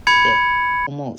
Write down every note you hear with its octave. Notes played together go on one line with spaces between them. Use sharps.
B5 G#6 C#7